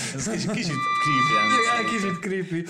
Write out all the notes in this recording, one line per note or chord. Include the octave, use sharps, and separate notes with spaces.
D6 B6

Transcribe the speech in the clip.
Ez kicsit, kicsit creepy Igen. Kicsit creepy.